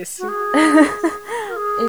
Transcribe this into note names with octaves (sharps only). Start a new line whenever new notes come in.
F#4
G#4
A#4
G#4